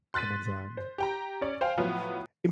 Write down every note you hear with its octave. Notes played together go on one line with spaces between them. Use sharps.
C6 F#6 A6 B6 D#7
C5
G4 G5 A#5
C#4 C#5 D5
C5 F5 G5 G#5
A2 F3 F#3 B3 F4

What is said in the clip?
kann man sagen. Im